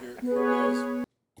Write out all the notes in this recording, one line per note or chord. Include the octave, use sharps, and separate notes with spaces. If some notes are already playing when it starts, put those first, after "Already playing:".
B3 G#4 B4 C#5